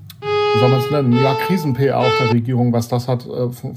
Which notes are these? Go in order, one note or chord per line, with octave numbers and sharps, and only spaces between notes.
G#4
A4
A4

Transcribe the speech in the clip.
wie soll man es nennen, ja, Krisen-PR auch der Regierung, was das hat, äh, fun